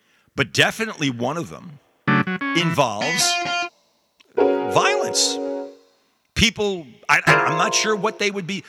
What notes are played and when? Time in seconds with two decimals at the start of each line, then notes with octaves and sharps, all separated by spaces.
2.08 C#3 F#3 A3 D4
2.27 F#3
2.41 C#4
2.60 E3
3.02 B3
3.20 F4
3.47 F4
4.37 C#4 F#4 G#4 A#4 B4
7.27 E4 F4 G#4 A#4 C5 D5